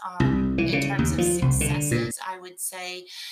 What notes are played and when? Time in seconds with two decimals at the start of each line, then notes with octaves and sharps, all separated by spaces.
0.20 C2
0.58 E3
0.73 C#3
0.99 D#2
1.18 F3
1.42 C2
1.61 D3
1.91 A#2